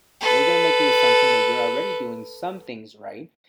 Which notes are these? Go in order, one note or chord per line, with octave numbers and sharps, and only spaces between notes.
A4 B4